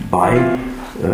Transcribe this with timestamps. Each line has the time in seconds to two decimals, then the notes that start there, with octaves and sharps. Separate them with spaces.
0.23 E3 E4
0.36 F4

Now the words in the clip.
Bei äh,